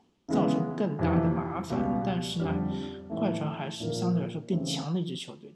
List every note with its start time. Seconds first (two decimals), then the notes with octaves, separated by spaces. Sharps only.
0.29 C#3 E3 G#3 B3
0.99 F2 C3 E3
1.70 C#2 B2 G3
2.40 F2 D3 G3
3.10 A2 E3 A3
3.80 A#2 F3 A#3
4.51 C#3 E3 A3 C4 E4